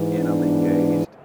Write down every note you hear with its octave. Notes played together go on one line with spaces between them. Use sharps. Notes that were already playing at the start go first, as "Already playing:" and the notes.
Already playing: G#2 E3
B3 D4